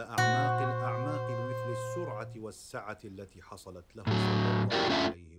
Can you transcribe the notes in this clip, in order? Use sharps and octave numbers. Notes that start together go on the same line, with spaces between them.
A#2 F#4 C5
A2 F#3
E4 F#4 G4 A#4 D5
A3 C#4 D4 F4 E5